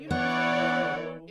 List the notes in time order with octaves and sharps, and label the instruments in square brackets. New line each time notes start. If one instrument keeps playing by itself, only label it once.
[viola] E3 E4 [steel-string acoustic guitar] B3 [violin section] C#5 D5 [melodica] F#5